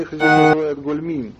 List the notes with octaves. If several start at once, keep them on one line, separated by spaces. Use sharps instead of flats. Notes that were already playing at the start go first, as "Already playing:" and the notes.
D#3 F#5